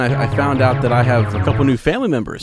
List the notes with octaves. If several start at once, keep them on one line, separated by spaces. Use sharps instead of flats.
C#3
G#2
A2
C#3
B2
A2
G#2
F#2
A2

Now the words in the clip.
and I, I found out that I have a couple new family members.